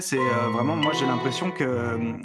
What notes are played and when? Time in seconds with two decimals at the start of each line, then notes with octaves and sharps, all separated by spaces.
0.17 A2 A#4 C5 C6 C#6 B6
0.83 E3 F#4 A4 B5
1.71 G2 D#3